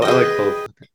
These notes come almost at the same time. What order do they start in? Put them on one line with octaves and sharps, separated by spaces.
D#5 G5 G#4 B4